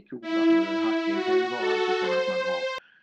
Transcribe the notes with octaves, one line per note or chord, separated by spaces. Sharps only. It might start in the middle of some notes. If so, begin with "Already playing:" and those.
E4
F#4
A4
C5
C5